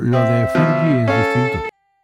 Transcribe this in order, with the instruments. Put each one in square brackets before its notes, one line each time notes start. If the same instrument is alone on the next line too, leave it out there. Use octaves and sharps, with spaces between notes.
[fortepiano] C4 [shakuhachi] E5
[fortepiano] B2 F3
[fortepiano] C#4 F5 [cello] A4